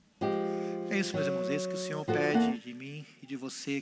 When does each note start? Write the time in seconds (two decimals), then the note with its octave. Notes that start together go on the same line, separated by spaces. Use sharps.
0.21 F3 G#3 G4
1.14 F#3
2.08 F3 F#4 A4
2.34 E2 A#3 A4 F#5